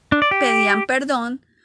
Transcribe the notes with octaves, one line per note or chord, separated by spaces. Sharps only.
D4
D5
G4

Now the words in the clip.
pedían perdón